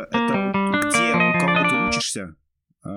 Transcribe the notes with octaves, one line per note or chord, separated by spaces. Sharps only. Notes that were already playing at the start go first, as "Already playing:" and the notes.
A#3
G3
G3
D4
A#3 D5
F3
D#5
F3
D5
D4 D#5
D5
A#3